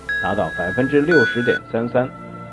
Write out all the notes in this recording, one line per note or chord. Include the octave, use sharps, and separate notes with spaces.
G#6
F#6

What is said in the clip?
达到百分之六十点三三，